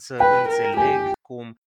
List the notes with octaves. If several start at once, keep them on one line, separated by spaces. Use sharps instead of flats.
B4 G5
A#4
G4 G#5